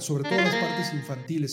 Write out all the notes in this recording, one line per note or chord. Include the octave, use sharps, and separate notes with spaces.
D4
A#3
F4
G#4
A#3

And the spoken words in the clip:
sobre todo las partes infantiles.